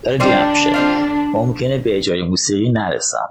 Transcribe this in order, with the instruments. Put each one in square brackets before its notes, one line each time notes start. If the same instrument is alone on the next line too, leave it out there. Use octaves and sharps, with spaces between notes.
[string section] D3 D4 [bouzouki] G3 C4 F4
[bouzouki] G3 C4 F4